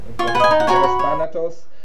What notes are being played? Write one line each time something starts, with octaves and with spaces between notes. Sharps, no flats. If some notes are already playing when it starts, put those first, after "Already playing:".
F4 C#6
G#5
B4 F#5
D#5 G#5
D#4
F#5
F#4 A#4 C#5 G#5
B5
F#4
C#5